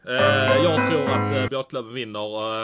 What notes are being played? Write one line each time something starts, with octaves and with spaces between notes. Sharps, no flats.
G#2 D5
C4 C5
C4 B4
G#2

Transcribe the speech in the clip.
Okay. Jag tror att eh, Björklöven vinner.